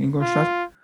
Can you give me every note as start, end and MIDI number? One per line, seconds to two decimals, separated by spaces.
0.21 0.64 65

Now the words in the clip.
Ingolstadt.